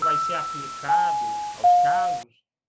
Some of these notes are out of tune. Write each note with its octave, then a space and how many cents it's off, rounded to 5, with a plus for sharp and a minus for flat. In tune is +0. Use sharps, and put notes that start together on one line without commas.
E6 +10
G#5 +10
F5 +30